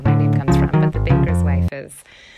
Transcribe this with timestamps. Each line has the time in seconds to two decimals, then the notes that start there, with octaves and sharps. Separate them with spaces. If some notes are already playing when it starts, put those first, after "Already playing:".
0.05 A2 D3
0.48 C#2 C#3 F3
0.73 D#3 F#3
0.94 G#1
1.09 C2 C#3 F3
1.28 F2